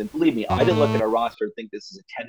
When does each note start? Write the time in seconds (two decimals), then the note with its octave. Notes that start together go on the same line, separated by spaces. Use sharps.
0.50 F#2
0.60 A#2
0.71 A2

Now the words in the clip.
And believe me i didn't look at our roster and think this is a 10